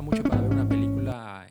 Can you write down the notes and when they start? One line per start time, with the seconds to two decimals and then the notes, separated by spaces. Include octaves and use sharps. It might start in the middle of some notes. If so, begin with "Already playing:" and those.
Already playing: G#1
0.12 A3
0.25 C#4
0.31 A1 G#2 B3
0.51 C#4
0.71 C#4